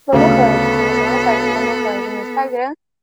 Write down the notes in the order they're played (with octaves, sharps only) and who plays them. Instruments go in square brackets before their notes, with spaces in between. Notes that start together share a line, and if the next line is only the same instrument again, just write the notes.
[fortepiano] D2 C#3 [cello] B3 A4